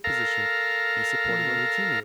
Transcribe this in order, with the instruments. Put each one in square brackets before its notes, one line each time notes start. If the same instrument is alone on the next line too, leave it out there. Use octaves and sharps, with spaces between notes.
[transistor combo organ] A4 A#4 F5 A#5